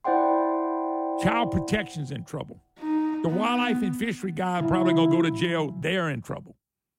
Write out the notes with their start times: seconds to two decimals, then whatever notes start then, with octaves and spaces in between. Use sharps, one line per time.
0.04 E4 C5 D5 F#5 G5 C6
2.80 D#4
3.30 B3
4.59 C#3 F3 F#3 E4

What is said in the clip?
Child protection's in trouble. The wildlife and fishery guy probably gonna go to jail. They're in trouble.